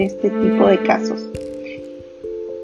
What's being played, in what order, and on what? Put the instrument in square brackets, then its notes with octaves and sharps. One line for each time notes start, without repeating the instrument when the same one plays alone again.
[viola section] A3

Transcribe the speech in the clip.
este tipo de casos.